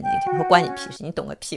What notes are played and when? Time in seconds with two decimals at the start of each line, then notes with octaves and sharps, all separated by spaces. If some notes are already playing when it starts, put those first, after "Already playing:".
0.03 G5
0.25 F#4
0.64 C#4